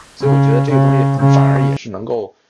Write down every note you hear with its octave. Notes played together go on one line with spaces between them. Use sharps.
C#3
C#3
C#3